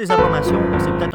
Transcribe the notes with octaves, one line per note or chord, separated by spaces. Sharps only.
A4
G#1 B4
F#2 F3
G#1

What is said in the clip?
les informations, on s'est peut-être